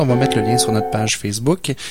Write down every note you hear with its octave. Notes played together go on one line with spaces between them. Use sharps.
C4 F#4 A4 F#5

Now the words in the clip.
On va mettre le lien sur notre page Facebook